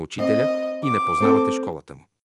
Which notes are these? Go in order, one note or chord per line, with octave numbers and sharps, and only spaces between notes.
C4 D#5
D6
C4 A4 G5